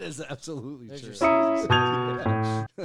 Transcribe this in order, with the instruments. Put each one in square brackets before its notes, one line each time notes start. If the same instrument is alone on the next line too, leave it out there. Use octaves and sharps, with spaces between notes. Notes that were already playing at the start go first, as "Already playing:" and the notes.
[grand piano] C#4 E4 E5 A#5 D#6 C#7
B2 A5 D#6 G6 G#6 F7
A2